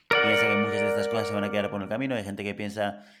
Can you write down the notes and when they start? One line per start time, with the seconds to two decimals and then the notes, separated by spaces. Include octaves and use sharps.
0.11 A#4 D5 F#5